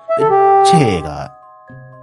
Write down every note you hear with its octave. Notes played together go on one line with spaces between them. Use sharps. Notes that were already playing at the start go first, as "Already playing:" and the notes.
E5
A4
G4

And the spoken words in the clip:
这个。